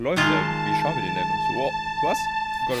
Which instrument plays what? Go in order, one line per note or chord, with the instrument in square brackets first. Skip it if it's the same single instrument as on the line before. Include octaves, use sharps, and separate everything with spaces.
[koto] D#3 G#3 F4 [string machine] A5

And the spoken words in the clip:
läuft er, wie schauen wir den denn? Und ich so, wow, was? Gott,